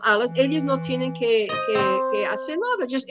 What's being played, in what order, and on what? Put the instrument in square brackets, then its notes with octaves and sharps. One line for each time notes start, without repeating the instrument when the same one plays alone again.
[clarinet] E3
[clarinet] C5 [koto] D#5
[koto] C4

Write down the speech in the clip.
alas, ellos no tienen que, que, que hacer nada, just